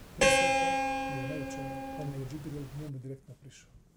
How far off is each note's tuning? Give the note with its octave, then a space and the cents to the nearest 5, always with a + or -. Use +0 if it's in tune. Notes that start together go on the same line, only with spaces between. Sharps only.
C#4 -45 C5 +0